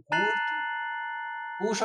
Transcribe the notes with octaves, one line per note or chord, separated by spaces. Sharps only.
A5 A#5 F#6 A6 C7 F#7